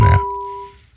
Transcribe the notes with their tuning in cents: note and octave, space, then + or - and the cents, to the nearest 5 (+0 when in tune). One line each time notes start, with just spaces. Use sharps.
G4 +30 B5 -5